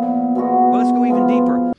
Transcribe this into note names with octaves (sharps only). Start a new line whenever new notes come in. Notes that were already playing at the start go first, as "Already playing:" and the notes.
Already playing: A#2 F3 B3
B2 G#3 B3 F#4
F3 G#3 B3 F4